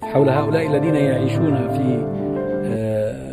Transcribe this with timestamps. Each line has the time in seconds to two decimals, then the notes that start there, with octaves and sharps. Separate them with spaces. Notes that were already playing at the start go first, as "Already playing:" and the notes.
0.02 A3 A5
0.18 A2 A5
0.35 C3 C6
0.44 A5
0.52 C3 F5
0.60 C5
0.69 D3
0.74 D5
0.85 D3 C5
1.02 A2
1.19 A2
1.35 C3 D5
1.52 C3 F5
1.68 D3 D5
1.86 A3
2.02 G3
2.20 D3
2.35 D3 C5
2.53 G3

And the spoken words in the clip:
حول هؤلاء الذين يعيشون في آه،